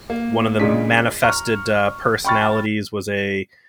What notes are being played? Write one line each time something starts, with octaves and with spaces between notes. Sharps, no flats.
A#3
A#2 C#3 G#3 D4 D#5 B6
A#5 C#6 F6
G5 B5 C#6 F6 A6